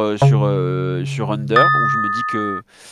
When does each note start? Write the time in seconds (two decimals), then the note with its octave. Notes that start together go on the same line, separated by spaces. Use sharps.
0.22 C#3
1.56 D#6 A6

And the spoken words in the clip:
euh, sur sur Under où je me dis que